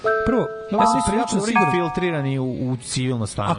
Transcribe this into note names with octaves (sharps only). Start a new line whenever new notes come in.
A4 E5 E6 G6
F5 A5 B5 D#6 E6
F#5 A#5 D6 G#6 C#7 D#7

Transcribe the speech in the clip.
Prvo, Dobro, ja sam prilično siguran, infiltrirani u, u civilno stanovište.